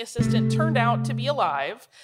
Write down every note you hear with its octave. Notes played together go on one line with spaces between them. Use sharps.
C3 A3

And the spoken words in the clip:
assistant turned out to be alive